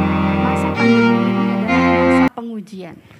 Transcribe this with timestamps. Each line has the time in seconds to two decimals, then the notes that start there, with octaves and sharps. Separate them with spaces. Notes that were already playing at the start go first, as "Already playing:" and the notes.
Already playing: F2 D#3 G3
0.77 A#2 G3 A#3 A#4
1.68 F2 F3 C4 F4